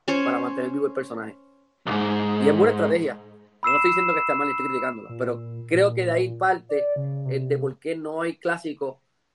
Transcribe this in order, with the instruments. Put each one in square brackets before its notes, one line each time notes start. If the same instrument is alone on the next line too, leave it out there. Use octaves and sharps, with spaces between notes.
[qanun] C#4 C5 C#5
[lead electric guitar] B1 G#2
[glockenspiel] B5 E6 C7 E7
[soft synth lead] A#2
A#2
D5
C#3
C3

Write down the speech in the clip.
para mantener vivo el personaje. Y es buena estrategia. No estoy diciendo que esté mal ni estoy criticándolo, pero creo que de ahí parte el de por qué no hay clásicos